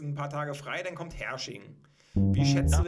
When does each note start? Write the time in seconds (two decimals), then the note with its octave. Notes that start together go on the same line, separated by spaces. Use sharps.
2.16 G2
2.38 C#3
2.63 D#2